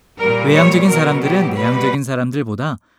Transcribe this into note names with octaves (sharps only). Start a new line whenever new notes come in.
A#2 G3 A#4
C#5
B2 F#3 A#4
G4
B2 G3 B4